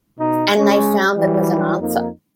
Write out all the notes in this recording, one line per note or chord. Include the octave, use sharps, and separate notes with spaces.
B2 D#4
G#3 C#4
E3 F#3 G3
F2 A#3 D#4